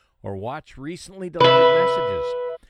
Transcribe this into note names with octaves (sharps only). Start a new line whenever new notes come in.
B4 E5